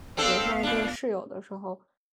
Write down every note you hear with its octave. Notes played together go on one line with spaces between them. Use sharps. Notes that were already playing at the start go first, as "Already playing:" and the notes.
B3 C4 D4 A4 F5
A#2 D4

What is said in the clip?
我现在这个室友的时候，